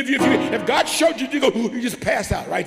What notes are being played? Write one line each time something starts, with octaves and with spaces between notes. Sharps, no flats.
G#2 C3 F3 B3 C#4 D#4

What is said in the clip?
of you, if, you, if God showed you, you go, you just pass out right